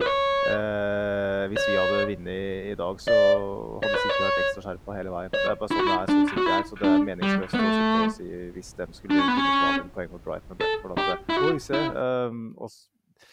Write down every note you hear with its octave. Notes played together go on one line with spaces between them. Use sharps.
B4
C#5
C#5
D5
C#5
B4
C#5
C#5
E4
F#4
E4
D4
F#4
E4
D4
G3
B3
A3
D4
C#4
B3
C#4
A4
G4
E4
F#4
E4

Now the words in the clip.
eh, hvis vi hadde vunnet i dag, så hadde City vært ekstra skjerpa hele veien. Det er bare sånn det er, sånn City er. Så det er meningsløst å sitte og si hvis de skulle finne på å en poeng mot Brighton og Brentford at eh, Oi, se. Um, og